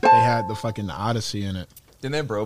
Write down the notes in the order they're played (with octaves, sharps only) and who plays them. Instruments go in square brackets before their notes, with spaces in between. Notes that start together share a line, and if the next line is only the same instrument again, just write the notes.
[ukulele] C5 A5